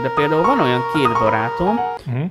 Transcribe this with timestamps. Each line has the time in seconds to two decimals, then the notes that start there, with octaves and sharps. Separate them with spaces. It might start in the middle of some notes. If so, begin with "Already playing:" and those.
Already playing: A#4
0.17 D#6
0.44 C#6
0.95 F6
1.05 D#6
1.15 C#6
1.26 B5
1.67 G#5
1.77 F#5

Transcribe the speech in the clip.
De például van olyan két barátom, Uh-huh.